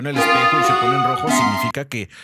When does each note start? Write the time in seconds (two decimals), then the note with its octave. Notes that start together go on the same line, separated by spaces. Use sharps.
0.16 C#4 F4 A#4 G5 D#6
0.65 F#4 F#5
1.27 B3 C#4 E5 A#5 C6